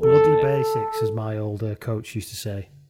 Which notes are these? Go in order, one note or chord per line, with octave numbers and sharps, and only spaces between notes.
A4